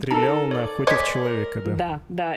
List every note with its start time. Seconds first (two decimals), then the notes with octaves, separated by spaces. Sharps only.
0.11 D#4 A4 A#4 A5 A#5
0.51 C#5 D5
0.87 G#3 C#5 D#5 D6 G#6 B6
1.22 A#4